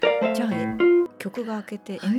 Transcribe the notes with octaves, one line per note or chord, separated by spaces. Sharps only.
A#4 D5 F5
A3 C5 E5 F5
A2
F4